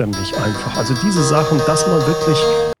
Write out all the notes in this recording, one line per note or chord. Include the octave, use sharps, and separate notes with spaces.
E4
G3
B2
E4
E4
D#3
F#3
D#3
D#3
F#3
D#3
A#3